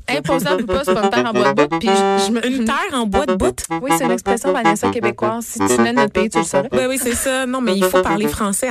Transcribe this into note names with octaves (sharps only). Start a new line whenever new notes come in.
D3
E3
F#3
F#3
F#3
G3
B2
B2
C#3
D3
E3
G3
G3
F#3
B2
E3
E3
E3
F#3
G3
F#3
E3
G2
A#2
A#2
G2
B2
A#2
C#3
F#3
E3
C#3
B2
F#3
F#3
F#3
E3
D3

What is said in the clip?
Imposable ou pas, c'est pas une terre en bois de bout. Puis je, je me, Une terre en bois de bout? Oui, c'est une expression, Vanessa, québécoise. Si tu venais de notre pays, tu le saurais. Ben oui, c'est ça. Non, mais il faut parler français.